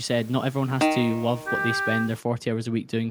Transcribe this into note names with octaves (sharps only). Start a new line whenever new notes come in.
D#3
G4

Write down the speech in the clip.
said, not everyone has to love what they spend their 40 hours a week doing